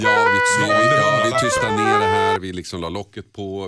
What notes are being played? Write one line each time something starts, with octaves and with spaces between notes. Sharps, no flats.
B4
A#4
B4
D#5
E5
D5
C5
B4
A4
G#4
G4
G#4
A4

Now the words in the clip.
Ja, vi, vi, vi, ja, vi tystade ner det här, vi liksom la locket på,